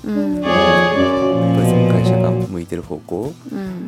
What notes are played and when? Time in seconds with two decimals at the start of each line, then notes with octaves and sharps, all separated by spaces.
0.15 D4
0.44 F2 G#4 C#5 D5
0.95 F#2 C#4 D5
1.27 A#2 F3
1.62 B2
2.04 F#3